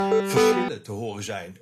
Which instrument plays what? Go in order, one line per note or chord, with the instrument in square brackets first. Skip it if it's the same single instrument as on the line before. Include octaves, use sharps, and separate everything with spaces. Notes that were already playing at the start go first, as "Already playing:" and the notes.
Already playing: [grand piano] G3
[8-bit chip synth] A4
[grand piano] B3 [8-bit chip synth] A4